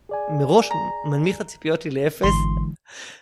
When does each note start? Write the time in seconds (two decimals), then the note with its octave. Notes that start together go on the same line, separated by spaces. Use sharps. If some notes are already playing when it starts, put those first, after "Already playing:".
0.09 G#4 D5 G#5
0.71 A#5
2.23 G#1 D3 E3 G#3 C6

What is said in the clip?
מראש מנמיך את הציפיות שלי לאפס,